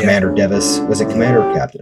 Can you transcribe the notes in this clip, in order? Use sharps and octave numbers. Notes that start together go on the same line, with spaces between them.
D2 C#3
C#2 D3
F#1 A2
G4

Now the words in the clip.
Commander Devis. Was it Yeah. Commander or Captain?